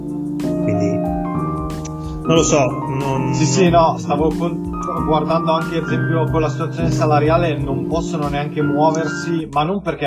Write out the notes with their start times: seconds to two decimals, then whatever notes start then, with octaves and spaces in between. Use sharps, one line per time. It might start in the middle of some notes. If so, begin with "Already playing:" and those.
Already playing: D2 D3 F3
0.43 F2 D3 F3 D#5
0.63 D#5
0.73 F5
1.04 G5
1.25 C6
1.34 D#2 D#3 D6
2.25 D2 C3 D#3 D#6
2.70 C6
2.81 A#5
2.93 C6
3.05 A#5
3.16 F2 D#3 A5
4.07 G2 F3
4.73 D#6
4.81 D6
4.90 C6
4.97 F2 D#3 A#5
5.28 D6
5.58 F6
5.83 F6
5.88 C2 C3 D#3 G6
6.79 C2 C3 D#3
7.70 G2 F3
8.61 G2 D3 F3 F6
8.99 G6
9.06 F6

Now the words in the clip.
quindi non lo so, non, Sì, sì, non- no, stavo con- co- guardando anche ad esempio con la situazione salariale, non possono neanche muoversi, ma non perché